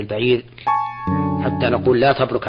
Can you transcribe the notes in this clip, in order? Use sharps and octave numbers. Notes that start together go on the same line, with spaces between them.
G#5 A5 C#6
F#2 D3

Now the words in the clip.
البعير حتى نقول لا تبرك